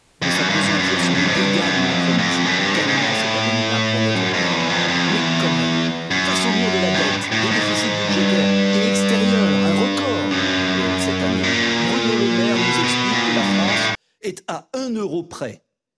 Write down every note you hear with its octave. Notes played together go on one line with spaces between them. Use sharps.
F2
F#2
G2
G2
F#2
F2
F#2
G#2
G2
F#2
F2
F2
F#2
G2
G#2
G#2
A#2
A2
F#2
F2
E2
F2
F2
E2
F#2
G2
A2
G#2
G2
F#2
A#2
B2
B2
A#2
G2
A2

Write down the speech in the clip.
de s'apesantir sur les dégâts du macronisme, tellement c'est abominable pour notre pays. Mais quand même, face au mur de la dette, des déficits budgétaires et extérieurs, un record euh, cette année. Bruno Le Maire nous explique que la France est à un euro près.